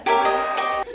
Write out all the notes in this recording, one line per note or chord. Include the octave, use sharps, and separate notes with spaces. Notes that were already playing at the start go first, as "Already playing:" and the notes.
G4 A#4 C#5 E5
D#5
G4 D#5 C#6